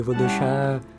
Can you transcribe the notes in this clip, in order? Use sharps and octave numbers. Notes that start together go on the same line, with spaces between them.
G3 C#4 E4 F#5 A5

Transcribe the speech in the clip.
Eu vou deixar